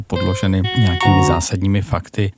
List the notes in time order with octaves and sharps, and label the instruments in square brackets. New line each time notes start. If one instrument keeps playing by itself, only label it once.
[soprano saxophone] C5
F#4
[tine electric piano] D2 F#4 C#6 [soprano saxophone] A#5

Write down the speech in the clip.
podloženy nějakými zásadními fakty.